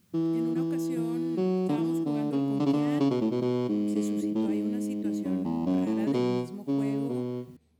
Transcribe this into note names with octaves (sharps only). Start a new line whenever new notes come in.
E3
E3
E3
F#3
D3
E3
D3
C#3
D3
C#3
D3
C#3
B2
A2
B2
B2
G#2
G#2
G#2
A2
G#2
G#2
F#2
E2
F#2
A2
C#3
B2
C#3
B2